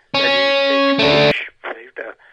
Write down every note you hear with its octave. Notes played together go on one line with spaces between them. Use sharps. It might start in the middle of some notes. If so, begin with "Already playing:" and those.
C#4
A3 D4